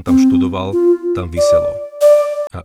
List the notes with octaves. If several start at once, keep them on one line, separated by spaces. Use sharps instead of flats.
C4
F4
D5
D5